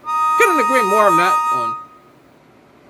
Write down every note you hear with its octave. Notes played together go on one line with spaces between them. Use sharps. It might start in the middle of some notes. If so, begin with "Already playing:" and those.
A#5 D#6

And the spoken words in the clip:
Couldn't agree more on that one.